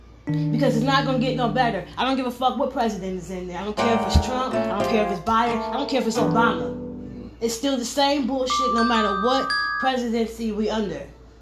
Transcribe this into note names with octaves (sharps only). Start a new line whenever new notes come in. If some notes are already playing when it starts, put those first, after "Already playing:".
D#3 D4
A2 G#3 A#4 D5 F#5 G5
A#2 A3 C#4
F3 G#3 F4 G4
A3 A#3 A4
E2 G2 B3
D6
G6
D#6
G#6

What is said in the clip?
Because it's not gonna get no better. I don't give a fuck what president is in there. I don't care if it's Trump. I don't care if it's Biden. I don't care if it's Obama. Mm-hmm. It's still the same bullshit no matter what presidency we under.